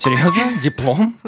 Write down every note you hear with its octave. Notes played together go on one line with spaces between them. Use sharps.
C6
A6
C#6